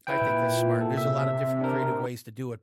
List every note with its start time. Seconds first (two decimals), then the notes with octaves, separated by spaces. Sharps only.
0.07 E4 B4 G5
0.21 A#2
0.81 A4
0.97 C3 E5
1.61 D4 A#4